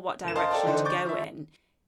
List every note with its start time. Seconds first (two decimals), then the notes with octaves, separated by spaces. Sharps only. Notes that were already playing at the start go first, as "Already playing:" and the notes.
0.23 E1 E7
0.35 A#4 C5 D#5 F5 A5 C6
0.50 A4 C5 D5 G5 A5
0.65 D3 E3 D4 D#4 A4 C5
0.85 C#6 D6 G6 A6
1.05 F3 E5